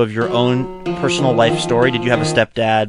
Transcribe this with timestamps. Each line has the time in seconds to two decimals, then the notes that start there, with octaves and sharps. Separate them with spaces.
0.21 F#3
0.86 F3
1.18 D#3
1.42 D#3
1.49 F3
1.82 F3
2.14 D#3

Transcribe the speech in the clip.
of your own personal life story? Did you have a stepdad